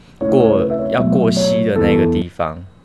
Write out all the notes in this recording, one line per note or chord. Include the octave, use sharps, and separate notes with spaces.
C#3 A3 C#4 E4 C#5
C#5
B4
E5
C#5
B2 F#3 A3 E5
C#5
E2 E3 B3 E4 A4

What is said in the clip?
过要过溪的那个地方，